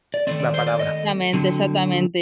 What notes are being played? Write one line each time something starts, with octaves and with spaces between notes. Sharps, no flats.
D5
D#3 A3 C4 D5
D5
C5
D5
D#5
D3 F#3 C4